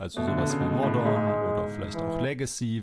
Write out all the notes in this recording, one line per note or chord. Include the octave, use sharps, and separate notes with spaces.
B2 A3
D3
D3
C#3
B2 G#3
A2
G#2 G#3
G#2
G#2
E3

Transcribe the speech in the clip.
also sowas wie Modern oder vielleicht auch Legacy.